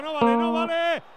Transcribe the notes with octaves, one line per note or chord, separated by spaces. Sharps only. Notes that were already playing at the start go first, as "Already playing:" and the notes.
A#3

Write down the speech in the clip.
No vale, no vale.